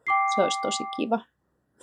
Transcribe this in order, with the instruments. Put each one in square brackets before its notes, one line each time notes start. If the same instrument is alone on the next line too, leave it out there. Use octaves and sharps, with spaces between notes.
[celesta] G5 D6 C7